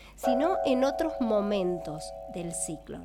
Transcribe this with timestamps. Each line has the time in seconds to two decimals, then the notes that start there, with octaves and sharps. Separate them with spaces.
0.23 C#5 E5 F#5 G5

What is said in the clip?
sino en otros momentos del ciclo,